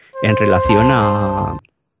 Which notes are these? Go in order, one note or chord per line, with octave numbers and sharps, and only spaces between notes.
C5
C2 A5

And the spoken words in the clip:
en relación a,